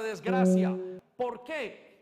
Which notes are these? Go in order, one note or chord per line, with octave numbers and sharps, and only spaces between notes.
F#3